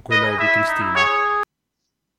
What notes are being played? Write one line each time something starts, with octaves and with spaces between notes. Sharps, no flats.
B4 D#5
G#4
E4 E5
D#4
E4
G#4 C#5